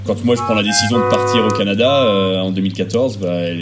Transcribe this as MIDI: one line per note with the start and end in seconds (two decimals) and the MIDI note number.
0.37 0.57 80
0.37 0.57 85
0.37 0.57 88
0.67 0.88 77
0.67 0.88 80
0.67 0.88 91
0.93 1.58 66
0.93 1.58 71
0.93 1.58 87
1.86 2.27 84
1.86 2.27 88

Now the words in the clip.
Quand moi je prends la décision de partir au Canada euh, en 2014, bah, elle